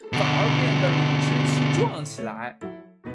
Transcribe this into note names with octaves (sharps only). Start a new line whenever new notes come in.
B2 D3